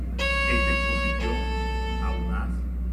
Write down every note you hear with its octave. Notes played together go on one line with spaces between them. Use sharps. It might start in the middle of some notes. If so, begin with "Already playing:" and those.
C#5
A4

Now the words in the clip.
Esta exposición, audaz,